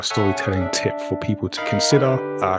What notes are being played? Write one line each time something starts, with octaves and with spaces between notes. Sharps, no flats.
A4 C#5 E5 F#5 G#5
C#4 G#4
D4 E5
D#4 A#4 D#5 F5 B5
D3 G4 B4